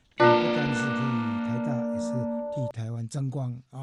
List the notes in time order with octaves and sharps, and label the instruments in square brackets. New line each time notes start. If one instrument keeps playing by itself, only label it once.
[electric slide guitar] A#3 B4 [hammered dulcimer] D4 A#4 [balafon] F4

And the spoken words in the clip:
等于不单是替台大，也是。替台湾争光啊！